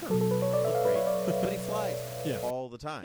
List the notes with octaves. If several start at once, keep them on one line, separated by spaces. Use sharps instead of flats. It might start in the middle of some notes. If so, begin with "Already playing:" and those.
B2 F#3 A4
A4
B4
C#5
D5
E5
F5
B4
C#5
D5